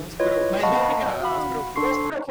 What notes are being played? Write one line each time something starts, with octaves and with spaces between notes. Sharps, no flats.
E4 F4 B4 C#5 D#5
D#5 F5 F#5 A5 B5 C#6
F#4 F5 F#5 B5
D4 A4 C6 C#6 C7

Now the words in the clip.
Não se preocupe. Mas vai ficar. Não se preocupe, porque.